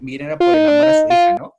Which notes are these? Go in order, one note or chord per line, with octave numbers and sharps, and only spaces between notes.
F4
D#4
D4
D#4
F4